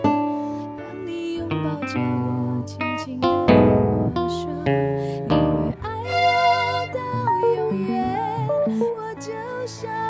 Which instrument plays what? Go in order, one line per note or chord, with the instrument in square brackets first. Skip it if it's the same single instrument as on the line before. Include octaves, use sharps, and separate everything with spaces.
[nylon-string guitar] D4
[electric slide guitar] D#3
C4
B2
D#4
[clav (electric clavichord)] C4 F4
B1 G#2 B2 G#3 A3 B3
F4
C#3
D#2 A#3 D4 D#4
[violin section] F5
[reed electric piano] A#2
A#5
A#4
A4
G3
A#3
B3
G5
C3
D5
A3
A#4